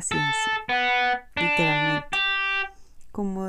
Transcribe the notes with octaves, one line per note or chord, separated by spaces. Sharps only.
A4
B3
D4
G4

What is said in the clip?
ciencia, literalmente. Como